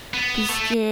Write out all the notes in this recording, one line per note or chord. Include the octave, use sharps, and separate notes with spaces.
B3
A3